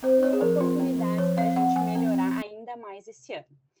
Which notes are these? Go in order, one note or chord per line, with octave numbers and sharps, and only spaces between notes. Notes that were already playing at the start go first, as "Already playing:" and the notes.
C4 C5
C4 C#5
G#4
F3 A#4
C4 F4
C4
F3
F3 C#5
C4 F5
C4 F#5
F3 G#5
C4
C4